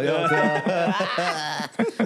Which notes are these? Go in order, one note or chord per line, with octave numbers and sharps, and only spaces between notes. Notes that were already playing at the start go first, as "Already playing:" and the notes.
E6
F#5
A#5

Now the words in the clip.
Ah, ja, ja.